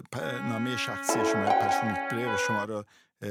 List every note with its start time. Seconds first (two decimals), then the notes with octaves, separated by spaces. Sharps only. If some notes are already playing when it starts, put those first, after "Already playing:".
0.20 C#4
1.09 E4 A4
1.47 F#5 G5
2.26 B4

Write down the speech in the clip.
نامه شخصی شما یا personligt brev شما رو